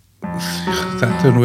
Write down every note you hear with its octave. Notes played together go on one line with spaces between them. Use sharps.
F2
F#3
F2